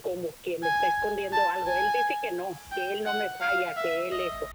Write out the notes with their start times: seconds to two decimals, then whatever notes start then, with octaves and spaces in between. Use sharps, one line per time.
0.63 G#5
1.32 A5
1.67 G#5
2.72 G5
3.06 F#5
3.41 F5
3.76 E5
4.12 D#5